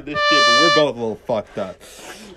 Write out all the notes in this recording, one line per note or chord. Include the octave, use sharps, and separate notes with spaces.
D5